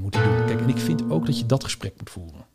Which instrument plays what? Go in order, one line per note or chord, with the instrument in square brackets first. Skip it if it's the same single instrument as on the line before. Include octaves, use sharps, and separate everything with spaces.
[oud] A#2 B3 A4